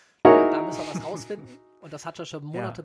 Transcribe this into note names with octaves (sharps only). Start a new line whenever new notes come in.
D#4 E4 F#4 G#4 A#4 C#5